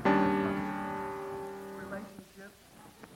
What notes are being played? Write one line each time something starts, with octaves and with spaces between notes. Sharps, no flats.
D#2 G3 C#4 D4 A5